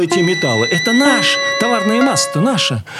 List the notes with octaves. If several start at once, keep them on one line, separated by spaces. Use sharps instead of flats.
F4 B6
D4 C#5
F5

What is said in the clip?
эти металлы? Это наш. Товарная масса-то наша.